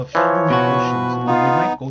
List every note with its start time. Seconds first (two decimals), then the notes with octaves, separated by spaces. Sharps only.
0.15 E3 F3 C#5
0.50 B2 F#4 B4
1.27 B3 D#4 F4